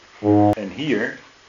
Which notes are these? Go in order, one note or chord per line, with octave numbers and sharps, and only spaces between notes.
G#2